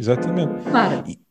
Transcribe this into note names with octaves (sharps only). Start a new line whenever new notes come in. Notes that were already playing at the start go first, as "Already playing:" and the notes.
D3 F3 G#3 B3
D3 F3 G#3 B3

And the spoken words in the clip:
Exatamente. Para,